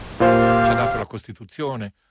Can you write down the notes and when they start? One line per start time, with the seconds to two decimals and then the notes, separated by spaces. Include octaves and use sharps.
0.20 A#2 F4 G4 C5 F5